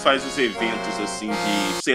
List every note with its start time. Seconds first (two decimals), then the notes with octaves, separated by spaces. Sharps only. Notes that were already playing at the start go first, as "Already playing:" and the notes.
Already playing: C#3 F3 G#3
0.19 C#5
0.55 C3 F#3 A#3 C5
1.29 A#2 F3 A#3 C#4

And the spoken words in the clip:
fazem os eventos, assim, de, sei